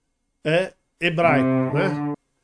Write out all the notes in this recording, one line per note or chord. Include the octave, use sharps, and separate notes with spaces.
C3
D3